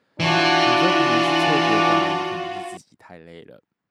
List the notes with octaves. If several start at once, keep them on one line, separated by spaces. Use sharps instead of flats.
E3 D4 F4 F#4